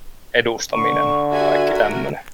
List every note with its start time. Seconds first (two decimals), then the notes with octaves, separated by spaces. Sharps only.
0.73 D3 C#6
1.32 F#4 G4 E5 G#5
1.66 F#4 A#4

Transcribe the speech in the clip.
edustaminen, kaikki tämmöinen.